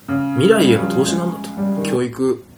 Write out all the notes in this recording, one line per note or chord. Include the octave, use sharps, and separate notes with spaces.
C#3
G3
F3
G#3
G3
D#3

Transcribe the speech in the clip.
未来への投資なんだと。教育